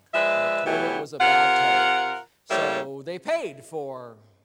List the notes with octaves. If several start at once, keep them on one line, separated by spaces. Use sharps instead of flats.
F3 G#3 B4 D5 E5
B2 E3 F#3 A3 E4 G4
C3 F4 A#4 F#5
A2 G3 A#3 C#5 E5